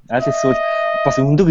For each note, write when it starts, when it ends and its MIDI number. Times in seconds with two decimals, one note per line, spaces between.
0.20 1.20 75
0.20 1.33 76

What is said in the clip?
Аль эсвэл бас өндөг